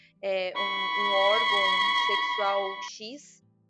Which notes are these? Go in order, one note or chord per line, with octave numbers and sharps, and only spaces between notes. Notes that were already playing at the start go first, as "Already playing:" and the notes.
B5 C#6